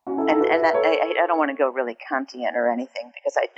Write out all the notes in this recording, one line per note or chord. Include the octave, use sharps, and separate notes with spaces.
C#4 F#4
E4 A4
E4 A4
F#4 B4
B4 E5
B4 E5
A4 C#5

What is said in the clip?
and and that I, I don't want to go really Kantian or anything because I,